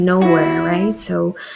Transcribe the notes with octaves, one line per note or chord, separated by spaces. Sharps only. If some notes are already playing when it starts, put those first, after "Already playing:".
E4 F#4